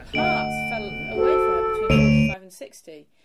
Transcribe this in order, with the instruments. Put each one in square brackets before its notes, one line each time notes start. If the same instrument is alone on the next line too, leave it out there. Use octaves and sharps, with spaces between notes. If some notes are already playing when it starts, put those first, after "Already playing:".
[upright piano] D2 D#5 F#5 [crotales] D7 F#7
[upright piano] F#4 C5 [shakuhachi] A4
[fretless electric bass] D2 [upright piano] C#5 [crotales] D7 D#7 F7